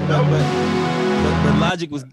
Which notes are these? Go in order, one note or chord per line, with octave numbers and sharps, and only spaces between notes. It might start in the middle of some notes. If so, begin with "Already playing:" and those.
Already playing: F#2 D3 F#3
C#3 E3 G#3 B3 F#4
E2 C#3 E3 G#3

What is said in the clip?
But, but but but logic was.